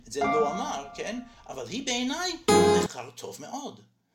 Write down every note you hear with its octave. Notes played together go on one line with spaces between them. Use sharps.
F5 D6
F#2 F3 G#4